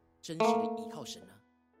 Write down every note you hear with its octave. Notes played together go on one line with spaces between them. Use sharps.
A3 A#3